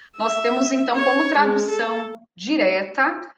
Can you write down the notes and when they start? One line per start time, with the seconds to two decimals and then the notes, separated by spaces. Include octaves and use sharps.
0.17 E5
0.95 C#5
1.37 G#3
1.69 A4